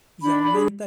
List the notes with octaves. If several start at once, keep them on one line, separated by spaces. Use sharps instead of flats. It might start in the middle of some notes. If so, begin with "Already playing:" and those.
D4 B5
B5
G#4